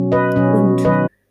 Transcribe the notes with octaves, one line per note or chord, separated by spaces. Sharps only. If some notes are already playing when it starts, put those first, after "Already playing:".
Already playing: B2 F#3 C#4
B4 D#5
B2 F#3 C#4
D#3 F#3 B3 B4 D#5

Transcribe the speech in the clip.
und